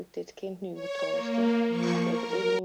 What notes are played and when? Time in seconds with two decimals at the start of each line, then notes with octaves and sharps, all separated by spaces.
0.74 C#5
1.08 A#3
1.67 F3 A#3 C#6
2.04 A#4